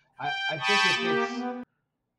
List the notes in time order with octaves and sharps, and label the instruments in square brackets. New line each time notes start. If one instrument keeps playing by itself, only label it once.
[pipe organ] G5
G5 A5 B5 C#6 D#6
A#3 G4
B3